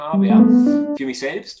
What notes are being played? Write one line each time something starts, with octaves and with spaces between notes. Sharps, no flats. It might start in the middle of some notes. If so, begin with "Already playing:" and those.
G3
A3
B3
D4